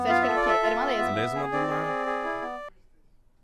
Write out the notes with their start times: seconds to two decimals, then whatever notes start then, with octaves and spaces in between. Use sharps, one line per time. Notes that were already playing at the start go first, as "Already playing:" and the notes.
Already playing: B3
0.09 F4 F5
0.22 E5
0.28 A4
0.36 D5
0.45 A4 E5
0.63 F4
0.81 B3
0.98 B3
1.16 B3
1.35 G#4
1.53 C4 D5
1.70 G#4
1.87 C4
2.06 G#4
2.24 E4
2.42 B3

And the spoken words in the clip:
Você acha que era o quê? Era uma A lesma. lesma do mar.